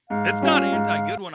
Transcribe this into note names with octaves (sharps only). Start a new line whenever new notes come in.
G#2 F5
G3 C#4 F4
G#2